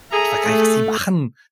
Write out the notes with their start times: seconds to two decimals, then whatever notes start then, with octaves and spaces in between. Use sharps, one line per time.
0.11 G#4 A4 E5 A#5
0.45 A3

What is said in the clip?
ich weiß gar nicht, was die machen.